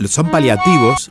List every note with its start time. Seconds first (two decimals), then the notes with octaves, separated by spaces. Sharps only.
0.25 D#4
0.57 F#5 C#6